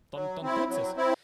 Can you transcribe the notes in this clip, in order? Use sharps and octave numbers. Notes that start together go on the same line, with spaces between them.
F#3
C4 E4
F#3
C4 E4